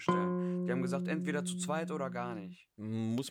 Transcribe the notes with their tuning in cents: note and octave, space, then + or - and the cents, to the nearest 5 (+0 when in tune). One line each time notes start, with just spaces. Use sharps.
F3 +45 C6 -30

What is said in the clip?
Stellen. Die haben gesagt, entweder zu zweit oder gar nicht. Muss